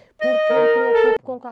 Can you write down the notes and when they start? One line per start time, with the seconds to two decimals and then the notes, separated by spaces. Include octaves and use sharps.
0.21 D#5
0.49 A#4
0.93 A4